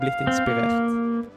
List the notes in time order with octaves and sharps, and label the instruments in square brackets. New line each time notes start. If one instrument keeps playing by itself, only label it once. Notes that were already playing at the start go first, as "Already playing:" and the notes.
[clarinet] F5
[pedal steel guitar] C4
A#3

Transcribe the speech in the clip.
blitt inspirert.